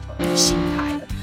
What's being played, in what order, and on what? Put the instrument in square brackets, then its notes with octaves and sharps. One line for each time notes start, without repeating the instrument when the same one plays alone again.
[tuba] F3 [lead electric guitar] D4 C5